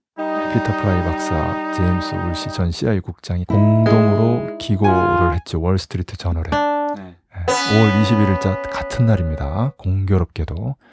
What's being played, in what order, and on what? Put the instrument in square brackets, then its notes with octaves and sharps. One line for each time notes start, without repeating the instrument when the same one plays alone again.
[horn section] G3 D#4
[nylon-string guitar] D#4 E4
[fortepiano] G#3
[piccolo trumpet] F4 [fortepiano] G#5
[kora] D4
[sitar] B3 C#4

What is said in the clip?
네. 피터 프라이 박사, 제임스 울시 전 CIA 국장이 공동으로 기고를 했죠. 월스트리트 저널에. 네. 예, 5월 21일자 같은 날입니다. 공교롭게도